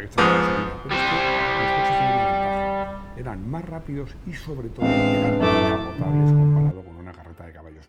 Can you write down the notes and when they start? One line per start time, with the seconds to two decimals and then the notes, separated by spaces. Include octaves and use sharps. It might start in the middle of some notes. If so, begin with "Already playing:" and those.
0.18 G#2 F3 B3 D6 D#6
0.91 G3 C5
4.82 A1 G#3 C4 D4 B4 F5
5.40 F#2 A2 A3 D6
5.96 D3